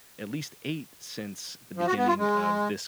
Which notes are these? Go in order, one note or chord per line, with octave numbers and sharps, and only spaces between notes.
F3
F#4
B3
F4
G#3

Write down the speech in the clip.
at least eight since the beginning of this